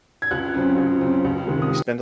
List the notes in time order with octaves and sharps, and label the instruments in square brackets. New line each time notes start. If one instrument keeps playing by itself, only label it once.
[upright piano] G#6
C#2 F#6
C#3 F#3 C4
C#2
C#3 F#3 C4
C#2
C3 D#3 G#3
D#6